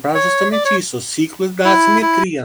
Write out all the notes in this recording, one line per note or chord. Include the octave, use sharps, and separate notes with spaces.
C#5
D5
C#5
E4
E4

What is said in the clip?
prazo é justamente isso, o ciclo da simetria.